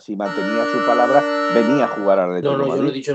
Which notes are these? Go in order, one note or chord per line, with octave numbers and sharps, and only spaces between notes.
D4 A#4 E6 F#6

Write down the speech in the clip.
Si mantenía su palabra, venía a jugar al Atlético no, no, yo no he dicho